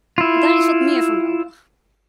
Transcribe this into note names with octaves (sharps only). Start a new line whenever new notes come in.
E4 F4